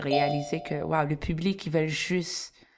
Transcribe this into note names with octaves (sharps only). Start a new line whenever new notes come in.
D5 F5 F#5